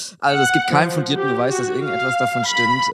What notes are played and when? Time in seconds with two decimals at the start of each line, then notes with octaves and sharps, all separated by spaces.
0.33 F#5
0.73 F3
1.16 G4
1.50 F#4
1.87 F5
2.47 B5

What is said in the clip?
also es gibt keinen fundierten Beweis, dass irgendetwas davon stimmt.